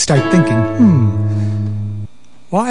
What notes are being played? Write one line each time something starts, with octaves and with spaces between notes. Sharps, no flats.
G#2 E4 A4 C#5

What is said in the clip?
start thinking, hmm, why